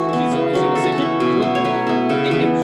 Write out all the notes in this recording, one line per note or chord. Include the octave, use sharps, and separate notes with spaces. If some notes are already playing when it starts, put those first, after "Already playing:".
Already playing: E3 A3 F#4
B3 E4
C#3
F#3 C#4
E3 A4
F#4
A4
C#4 E4
B2
F#3 B3 E4
C#5
F#3 B4
B3 E4
C#3 A4
A4
E3 B3 B4